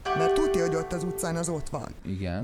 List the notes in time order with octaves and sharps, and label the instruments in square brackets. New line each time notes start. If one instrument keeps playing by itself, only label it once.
[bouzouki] A3 G4 F#5